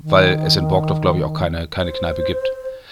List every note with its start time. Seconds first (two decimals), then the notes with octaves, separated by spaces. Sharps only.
0.01 D#3
1.82 C5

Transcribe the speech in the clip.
Weil es in Borgdorf, glaube ich, auch keine, keine Kneipe gibt.